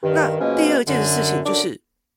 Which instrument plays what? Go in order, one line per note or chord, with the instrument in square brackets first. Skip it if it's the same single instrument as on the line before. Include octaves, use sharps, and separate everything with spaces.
[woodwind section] G2 D#3
B2 F3 F#3 G#3 A#3 C#4
F#2 D3
F#2 D3 D4 D6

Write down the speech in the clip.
那第二件事情就是，